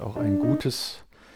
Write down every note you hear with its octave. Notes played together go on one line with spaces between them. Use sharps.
D4
D#4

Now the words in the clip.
auch ein gutes